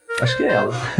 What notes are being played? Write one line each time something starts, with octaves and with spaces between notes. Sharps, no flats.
A#4
D5
C5
C5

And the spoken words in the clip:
Acho que é ela.